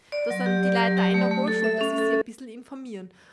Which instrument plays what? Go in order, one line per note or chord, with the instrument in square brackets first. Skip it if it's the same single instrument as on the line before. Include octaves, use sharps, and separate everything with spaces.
[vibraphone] D5
F#3
G4
D5
F#3
G4
A3
A3
A4
E5
C#4
A4